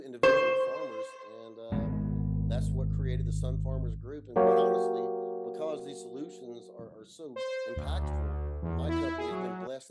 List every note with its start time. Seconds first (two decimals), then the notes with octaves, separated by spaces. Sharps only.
0.23 C5
1.71 G#1 G#3 B3
4.36 F#3 A#3 G4 C#5
7.36 C5
7.76 D2
8.01 D2
8.62 E2
8.89 E4
9.18 G#4
9.31 F#3